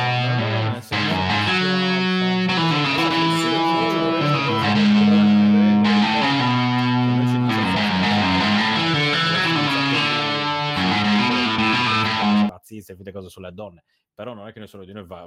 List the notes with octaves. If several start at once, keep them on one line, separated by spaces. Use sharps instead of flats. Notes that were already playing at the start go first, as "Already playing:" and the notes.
Already playing: B2
A2
G#2
F#2
G#2
F#3
F#3
E3
D3
C#3
E3
E3
D3
C#3
A2
G#2
G#2
G#2
A2
C#3
B2
A2
F#2
G#2
F#2
G#2
F#2
G#2
A2
E3
D3
E3
F#3
E3
D3
C#3
D3
F#2
G#2
G#2
B2
B2
A2
A2
B2
A2
A2
G#2